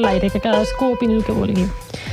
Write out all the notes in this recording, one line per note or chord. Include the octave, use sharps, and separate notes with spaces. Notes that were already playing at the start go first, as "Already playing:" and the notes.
B4
C5
B4